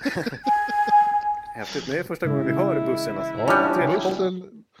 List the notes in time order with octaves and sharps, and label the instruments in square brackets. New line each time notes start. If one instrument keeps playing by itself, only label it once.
[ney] G#5
[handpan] C#3 G#3 [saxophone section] E3 E4
[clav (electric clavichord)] G3 D4 [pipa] B3 C#4 [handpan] F4